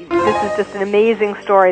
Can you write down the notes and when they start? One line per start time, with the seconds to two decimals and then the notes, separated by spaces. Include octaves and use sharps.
0.11 F4
0.19 C5
0.27 G#5
0.35 D#5